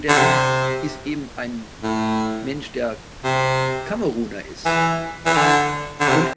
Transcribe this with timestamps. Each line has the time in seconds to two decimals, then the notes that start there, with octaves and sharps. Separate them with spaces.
0.09 D3
0.18 C3
1.83 A2
3.24 C3
4.66 E3
5.26 E3
5.37 D3
6.00 D3
6.08 C3